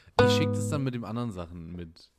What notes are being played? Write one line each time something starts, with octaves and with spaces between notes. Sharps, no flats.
G#2 B3